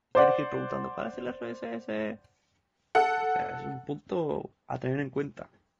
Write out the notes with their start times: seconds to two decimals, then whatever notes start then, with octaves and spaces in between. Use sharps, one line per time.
0.15 C5 D5 F#5
2.95 A4 F#5